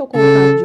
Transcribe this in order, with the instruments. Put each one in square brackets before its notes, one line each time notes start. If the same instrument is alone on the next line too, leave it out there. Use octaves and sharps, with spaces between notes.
[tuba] C#3 [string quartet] A4